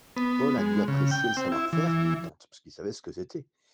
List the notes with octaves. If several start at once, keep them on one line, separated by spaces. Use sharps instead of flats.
B3
G#3
C#3
G5
C4
E4
E3